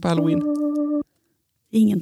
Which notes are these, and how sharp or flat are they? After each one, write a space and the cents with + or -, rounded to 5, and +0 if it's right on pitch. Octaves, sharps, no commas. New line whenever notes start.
D4 +10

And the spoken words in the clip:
på halloween? ingen